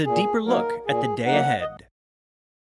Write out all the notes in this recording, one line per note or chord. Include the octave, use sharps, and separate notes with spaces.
A#2 G#4
F#3 A#3 D#4 A#4
A#2 G#4
F#3 A#3 D#4 F#5
D#5